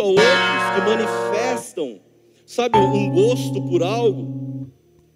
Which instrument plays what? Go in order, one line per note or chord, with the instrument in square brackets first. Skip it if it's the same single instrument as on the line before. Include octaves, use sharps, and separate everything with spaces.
[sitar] A#2 F#3 A#3
[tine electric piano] C3 C4 C#4 [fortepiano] A5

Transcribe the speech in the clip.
a outros que manifestam, sabe, um gosto por algo,